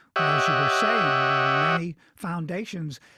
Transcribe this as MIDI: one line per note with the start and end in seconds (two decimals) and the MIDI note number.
0.16 1.77 67
0.16 1.77 73
0.16 1.77 75
0.16 1.77 76
0.16 1.77 78